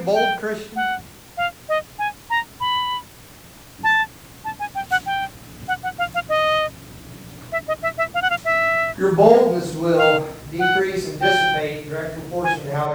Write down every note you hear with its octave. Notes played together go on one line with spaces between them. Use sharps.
G5
F#5
F5
D#5
G#5
A#5
B5
A5
A5
G#5
G5
F#5
G5
F#5
F#5
F5
F5
D#5
E5
D#5
E5
E5
F5
F#5
F5
E5
F5
F#5
G5
G#5